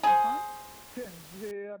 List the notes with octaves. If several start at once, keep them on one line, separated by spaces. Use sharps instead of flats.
G#4 C5